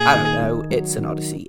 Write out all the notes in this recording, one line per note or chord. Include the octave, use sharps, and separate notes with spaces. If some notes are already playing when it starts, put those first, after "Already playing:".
Already playing: A#2 G#4
D#3
D#3
F#3
D#3